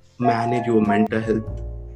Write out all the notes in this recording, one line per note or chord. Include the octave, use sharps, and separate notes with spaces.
D5 F5 A5
G#5
D#5
A4 F5 A#5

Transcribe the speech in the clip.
manage your mental health